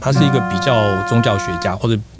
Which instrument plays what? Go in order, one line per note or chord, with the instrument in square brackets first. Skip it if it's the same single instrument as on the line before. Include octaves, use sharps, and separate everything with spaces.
[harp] F#3 D5 [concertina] F4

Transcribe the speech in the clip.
他是一个比较宗教学家，或者